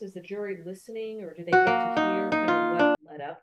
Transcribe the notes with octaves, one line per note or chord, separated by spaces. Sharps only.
F#4
A#3
D#4
D#4
F4
D4